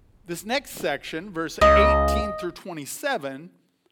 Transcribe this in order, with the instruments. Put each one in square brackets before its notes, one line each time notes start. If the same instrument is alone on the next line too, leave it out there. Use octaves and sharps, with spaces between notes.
[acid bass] C#2 [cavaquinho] D#5